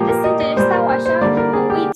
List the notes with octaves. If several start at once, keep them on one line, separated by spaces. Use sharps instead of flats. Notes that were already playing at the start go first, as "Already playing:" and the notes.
Already playing: A#2 F3 A#3 G4
A#4
D#5
D#5
A#2 G3 A#3 C5
A#4
C5
C5
D3 G3 A#3 D5
A#4
G#4
G4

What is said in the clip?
de sânge stau așa, nu mă uit,